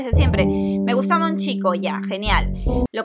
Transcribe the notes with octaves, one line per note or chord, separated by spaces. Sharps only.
E2 G2 D#3 F3
G3 D4
F#1
C2 B3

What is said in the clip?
desde siempre. Me gustaba un chico, ya, genial. Lo